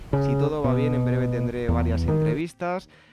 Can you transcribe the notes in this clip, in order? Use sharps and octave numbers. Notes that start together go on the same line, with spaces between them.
C#3
B2
E2
D#3